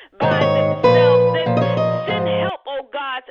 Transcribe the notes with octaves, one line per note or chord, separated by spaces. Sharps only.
G#2 D#3 C#5
D#5
C#5
A#2 F3 B4
A#2 F3
D#5
C#5
D#5
G#2 F3